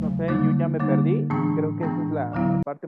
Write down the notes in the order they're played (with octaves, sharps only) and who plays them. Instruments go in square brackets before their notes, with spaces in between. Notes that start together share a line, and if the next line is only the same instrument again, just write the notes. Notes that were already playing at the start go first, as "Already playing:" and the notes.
Already playing: [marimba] E2 C#3 F#3 A3
D3 G3 A#3 D#4
D3 G3 A#3 D#4
A2 E3 G#3 B3 D4
A2 E3 G#3 B3 D4
D2 D3 F#3 B3 E4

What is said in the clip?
no sé, yo ya me perdí. Creo que esa es la parte